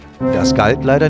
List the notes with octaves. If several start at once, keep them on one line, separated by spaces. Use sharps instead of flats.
C3 C4
D2
C3